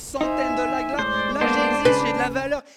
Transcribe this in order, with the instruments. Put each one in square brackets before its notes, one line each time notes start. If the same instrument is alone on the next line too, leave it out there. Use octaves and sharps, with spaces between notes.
[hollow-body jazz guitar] D#4 C5 [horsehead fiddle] E5 G#5
[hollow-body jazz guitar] A2 [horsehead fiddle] G#3 D5 [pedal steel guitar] C5
[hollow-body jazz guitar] A#3 B3 [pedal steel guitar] D4 C5
[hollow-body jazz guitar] C#3 [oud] B4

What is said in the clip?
centaines de likes là, là j'existe, j'ai de la valeur